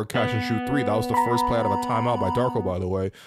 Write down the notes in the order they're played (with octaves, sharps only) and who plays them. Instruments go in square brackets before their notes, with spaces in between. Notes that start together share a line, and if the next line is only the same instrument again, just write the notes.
[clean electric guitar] B3 B4
[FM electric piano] A#5 B5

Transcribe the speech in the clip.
a catch and shoot three. That was the first play out of a timeout by Darko, by the way.